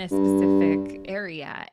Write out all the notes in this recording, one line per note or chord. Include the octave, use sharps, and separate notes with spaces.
G2